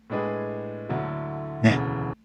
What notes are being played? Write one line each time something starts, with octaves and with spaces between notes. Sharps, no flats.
A2 G#3 D4 G#4 B4
D2 D3 F#3 A3 E4
E1 D2 C#3 E3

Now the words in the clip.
ね。